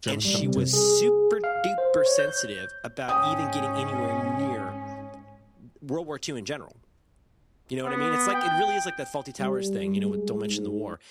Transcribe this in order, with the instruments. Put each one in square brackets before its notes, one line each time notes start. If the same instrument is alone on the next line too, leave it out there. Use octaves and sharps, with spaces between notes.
[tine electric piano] G3
C3
G#4
F5
C5
C#5
G6
[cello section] G#2 C#4 [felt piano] G5 D#6
[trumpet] B3
G5
[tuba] G3
G#3
G#2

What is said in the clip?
German and she was super duper sensitive about even getting anywhere near World War II in general. You know what I mean? It's like it really is like that Fawlty Towers thing. You know, don't mention the war.